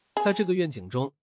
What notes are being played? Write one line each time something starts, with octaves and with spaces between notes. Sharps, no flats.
G#4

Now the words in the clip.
在这个愿景中。